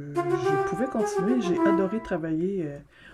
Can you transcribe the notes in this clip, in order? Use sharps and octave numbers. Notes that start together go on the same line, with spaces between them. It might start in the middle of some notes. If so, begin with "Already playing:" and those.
F4
F#4
G4
G#4
G4
F#4
F4
E4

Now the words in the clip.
pouvais continuer. J'ai adoré travailler euh,